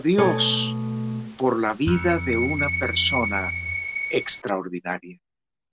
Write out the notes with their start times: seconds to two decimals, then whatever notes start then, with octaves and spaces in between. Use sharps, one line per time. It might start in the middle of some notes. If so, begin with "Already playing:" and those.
0.19 B2 A3 A4 C#5 G#5
1.87 F2 C#7